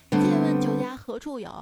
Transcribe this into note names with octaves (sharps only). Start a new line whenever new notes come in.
D3 G3 A3 B3 C4